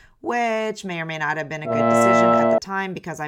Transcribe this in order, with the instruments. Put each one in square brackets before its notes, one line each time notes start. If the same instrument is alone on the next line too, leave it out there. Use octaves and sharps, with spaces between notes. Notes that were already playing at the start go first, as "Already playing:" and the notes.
[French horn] A#2 [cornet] E5